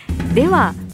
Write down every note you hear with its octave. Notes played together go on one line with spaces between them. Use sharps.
E2
E2
E2
F#2